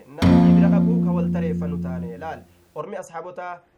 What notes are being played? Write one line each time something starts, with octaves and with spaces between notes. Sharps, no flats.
F2 A#3